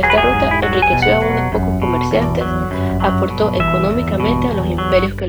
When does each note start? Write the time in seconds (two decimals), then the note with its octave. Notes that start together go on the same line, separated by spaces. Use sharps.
0.03 F#3 G#4
0.10 B4
0.18 G#4
0.33 G#2
0.51 E4
0.62 F#3 F#4
0.82 G#5
0.93 B2
1.02 F#5
1.22 F#3
1.52 F#2
1.82 B2
2.11 E2
2.41 F#3
2.71 F#2
3.00 F#3
3.30 B2
3.60 E3 E5
3.90 E2
4.20 B2
4.49 E2
4.78 F#3